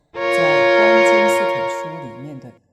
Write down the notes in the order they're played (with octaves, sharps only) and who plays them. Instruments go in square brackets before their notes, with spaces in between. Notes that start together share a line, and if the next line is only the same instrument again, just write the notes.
[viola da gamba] F4 A#4 C#5